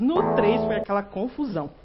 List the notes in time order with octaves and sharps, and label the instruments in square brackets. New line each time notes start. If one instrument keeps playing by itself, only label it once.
[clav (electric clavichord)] E2 [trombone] A3